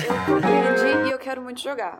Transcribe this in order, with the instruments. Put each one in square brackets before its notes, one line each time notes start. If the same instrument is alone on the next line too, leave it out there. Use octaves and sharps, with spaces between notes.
[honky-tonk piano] F#2
[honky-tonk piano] D#3 [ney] G4
[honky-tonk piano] F#3 A#3 G#4 [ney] G#5
[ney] C5
[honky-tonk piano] G#2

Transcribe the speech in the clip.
Eu compreendi e eu quero muito jogar.